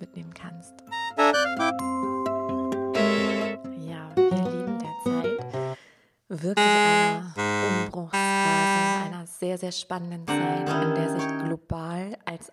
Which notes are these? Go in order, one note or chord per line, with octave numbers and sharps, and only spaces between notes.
A#5
D4 A4 E5 G#5 A#5
D5 F#6 G6
F5
E4 G5 D6
G#3 A4 A#4 C#5 E5
F#4
F#3
B3
A#3
A#5
B3
A#4
B2
C3
G#3
G#2
G3
D3 C4 G4 F#5 A#5
D#3 C#4 D#4 E4
C#5 G5